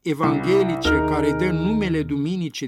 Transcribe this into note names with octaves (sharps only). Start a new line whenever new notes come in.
C2 E4
D#2 D#4 G#4 A#4 F6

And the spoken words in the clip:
evanghelice care dă numele duminicii